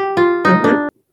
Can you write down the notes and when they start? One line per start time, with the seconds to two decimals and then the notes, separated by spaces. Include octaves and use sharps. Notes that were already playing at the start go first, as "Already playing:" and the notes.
Already playing: G4
0.17 F4
0.45 D#4
0.64 D4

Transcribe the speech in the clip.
嗯哼。